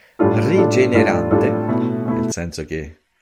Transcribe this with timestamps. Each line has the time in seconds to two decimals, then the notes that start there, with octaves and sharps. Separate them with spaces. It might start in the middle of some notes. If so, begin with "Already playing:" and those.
0.19 A2 G3 D4 F4 A4
0.56 A2 G3 D4 F4 A4
0.94 A2 G3 D4 F4 A4
1.31 A2 G3 D4 F4 A4
1.68 B2 A3 E4
2.06 B2 A3 E4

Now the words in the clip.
rigenerante, nel senso che